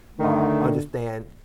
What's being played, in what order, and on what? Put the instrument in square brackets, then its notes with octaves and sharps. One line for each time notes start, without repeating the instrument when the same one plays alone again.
[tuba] D3 [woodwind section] D#3 A3